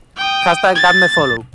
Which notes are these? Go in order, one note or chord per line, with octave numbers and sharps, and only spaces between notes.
G5 D#6
A6